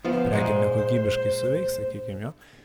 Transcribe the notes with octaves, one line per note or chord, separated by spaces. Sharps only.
F3 B3 F4 C5
A#2 G#3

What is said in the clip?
prekė nekokybiškai suveiks, sakykime, jo.